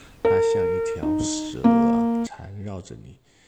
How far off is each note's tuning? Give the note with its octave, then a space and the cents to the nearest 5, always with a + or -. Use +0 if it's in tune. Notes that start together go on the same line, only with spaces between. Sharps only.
A#4 -35
D#4 -10
A#3 -5